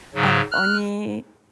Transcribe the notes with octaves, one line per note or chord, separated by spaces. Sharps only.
G#2 C#3 F#3
F6 F#6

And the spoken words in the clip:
a oni